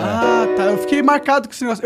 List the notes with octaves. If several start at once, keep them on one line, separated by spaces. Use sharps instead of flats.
D#4 F#4 B4 D5 D#5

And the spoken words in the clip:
é, é. Ah, tá. Eu fiquei marcado com esse negócio.